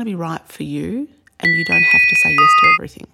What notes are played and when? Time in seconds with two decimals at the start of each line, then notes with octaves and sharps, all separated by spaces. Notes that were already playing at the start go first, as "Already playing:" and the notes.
1.45 B6
1.72 D#7
1.91 D#7
2.15 D#7
2.38 D#6
2.64 C7